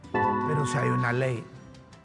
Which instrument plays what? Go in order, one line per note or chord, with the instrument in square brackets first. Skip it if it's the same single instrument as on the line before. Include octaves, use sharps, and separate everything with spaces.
[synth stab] G#2 A5 B5 [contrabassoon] B2 [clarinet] F#4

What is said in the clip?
Pero si hay una ley